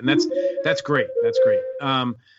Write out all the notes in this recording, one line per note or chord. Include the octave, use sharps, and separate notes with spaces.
D#4
F4
C5
C#5
C#5
C5
A#4
C5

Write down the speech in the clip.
And that's that's great. That's great. Um,